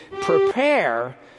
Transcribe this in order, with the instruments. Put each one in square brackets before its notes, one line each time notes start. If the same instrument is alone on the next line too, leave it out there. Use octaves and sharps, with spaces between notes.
[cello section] G4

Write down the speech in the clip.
prepare